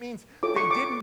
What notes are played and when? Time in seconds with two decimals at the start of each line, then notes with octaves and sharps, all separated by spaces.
0.43 F4 A4 C#5 D6
0.56 C#6
0.71 D6